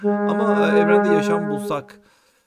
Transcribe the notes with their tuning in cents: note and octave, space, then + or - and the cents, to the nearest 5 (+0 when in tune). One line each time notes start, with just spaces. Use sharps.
G#3 -20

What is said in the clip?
Ama e, evrende yaşam bulsak,